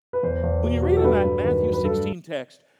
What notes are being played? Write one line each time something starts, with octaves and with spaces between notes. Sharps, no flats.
B4
E2 C5
E2
B2
F#3 F#4
G4
A4
G2 B4
G2
D#3 B4
F#3
B4
G2 A4